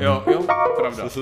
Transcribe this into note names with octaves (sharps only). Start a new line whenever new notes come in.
G2
F4 F#4
D#5 F5 A#5 C#6 D6
A#4 B4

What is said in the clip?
Jo, jo, pravda.